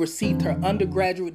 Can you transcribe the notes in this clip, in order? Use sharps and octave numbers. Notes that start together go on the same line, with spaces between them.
F2 D3 E3 C4